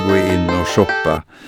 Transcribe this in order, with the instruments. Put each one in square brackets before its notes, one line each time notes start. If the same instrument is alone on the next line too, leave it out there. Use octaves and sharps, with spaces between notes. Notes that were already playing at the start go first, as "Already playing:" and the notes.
Already playing: [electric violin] A4 [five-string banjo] D#5
[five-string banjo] D#4
D#4
[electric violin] A4 [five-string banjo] C5
[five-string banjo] G3
G4